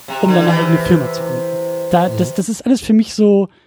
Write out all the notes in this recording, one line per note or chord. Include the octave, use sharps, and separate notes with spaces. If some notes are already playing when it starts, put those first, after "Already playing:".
C3
D3
D3
C3 E3